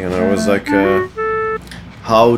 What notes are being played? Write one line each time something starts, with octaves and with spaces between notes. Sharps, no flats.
A3
A3
D4
F#4
A4